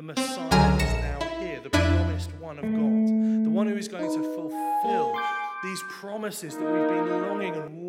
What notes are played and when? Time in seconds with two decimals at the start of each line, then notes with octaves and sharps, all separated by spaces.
0.17 C4
0.51 C#2 D3 F#3 G#5 A#5 F6
0.79 A#1 A#6 C#7 E7
1.21 E4
1.73 F2 D4 E4 F#6 D#7
2.63 A3
3.99 D#4 B4
4.52 G#5
4.84 A#3
5.14 C6 D6 G6
6.48 A#3 D#4 E4